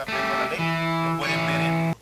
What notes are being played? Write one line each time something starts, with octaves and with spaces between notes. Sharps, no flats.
A3 G4
E3
E3 C#5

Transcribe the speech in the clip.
apego a la ley. Lo pueden ver en